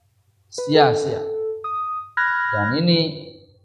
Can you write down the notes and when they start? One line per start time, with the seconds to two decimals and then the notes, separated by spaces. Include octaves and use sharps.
0.58 B4
0.75 A4
1.64 D#6
2.17 B5 F6 F#6 G#6 A#6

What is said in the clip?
sia-sia. Dan ini